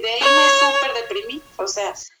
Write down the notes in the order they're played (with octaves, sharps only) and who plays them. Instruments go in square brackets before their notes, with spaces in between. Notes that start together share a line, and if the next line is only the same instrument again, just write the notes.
[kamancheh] C#5